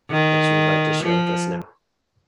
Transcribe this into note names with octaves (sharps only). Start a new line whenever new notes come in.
D#3
F3